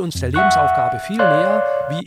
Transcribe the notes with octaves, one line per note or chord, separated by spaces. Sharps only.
F2
E5 F#5 C#6 F#6
C#5 D5 F5 C6 F#6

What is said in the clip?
uns der Lebensaufgabe viel näher, wie